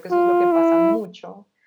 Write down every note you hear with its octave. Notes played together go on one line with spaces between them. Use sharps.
F4
E4